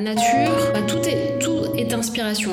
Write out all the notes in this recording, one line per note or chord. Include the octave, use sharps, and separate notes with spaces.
G#3 A#3
A#2
C#4
G#3
A#2 C#4
A#2
A#2
C4
G#3
A#2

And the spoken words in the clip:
nature. tout est tout est inspiration.